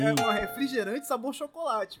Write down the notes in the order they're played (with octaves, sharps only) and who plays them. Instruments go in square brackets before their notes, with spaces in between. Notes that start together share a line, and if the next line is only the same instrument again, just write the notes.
[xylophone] A4 G5 G#5 [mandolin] F5